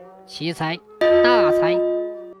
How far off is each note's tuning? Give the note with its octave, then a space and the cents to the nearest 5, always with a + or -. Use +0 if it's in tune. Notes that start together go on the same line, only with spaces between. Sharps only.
F4 +20 D#5 +0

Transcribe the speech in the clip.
：“奇才，大才。”